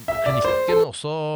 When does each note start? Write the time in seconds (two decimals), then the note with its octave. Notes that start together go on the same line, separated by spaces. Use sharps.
0.08 E5
0.26 D5
0.45 C5
0.69 A4